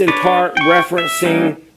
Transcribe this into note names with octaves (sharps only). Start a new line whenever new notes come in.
D4 B4 C#5 D5
G5 C#6
E5
E3 G3 A#3 C#4 D#4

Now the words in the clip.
in part, referencing